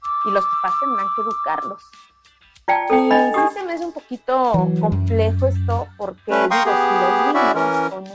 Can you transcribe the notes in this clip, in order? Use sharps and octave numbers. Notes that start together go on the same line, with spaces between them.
D6 E6
F4 D5 G5 A5
A4 G5
D4 D#5 B5
D4 G4 D#6
E3 F#3
F#2
A3 C#4 B4
F5 G5 A#5 C6 C#6 D#6
B3 G4 G#4
C#4 E4 F#4 D5 E5
E3 C#4 A#4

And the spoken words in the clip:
y los papás tendrán que educarlos. Y sí se me hace un poquito complejo esto porque digo, si los niños con